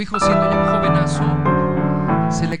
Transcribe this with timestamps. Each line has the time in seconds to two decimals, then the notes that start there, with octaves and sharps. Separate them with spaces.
0.14 E6
0.21 G2 E3 D5 D6
0.32 E5 E6
0.42 D5 D6
0.52 G2 E3 D5 D6
0.68 E5 E6
0.83 E2 D3 D5 D6
1.15 E2 D3
1.46 F#2 D3 C5 C6
1.77 F#2 D3
2.08 A2 E3